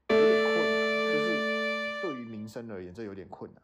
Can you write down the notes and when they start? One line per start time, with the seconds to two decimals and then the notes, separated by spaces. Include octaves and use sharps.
0.10 A3 D5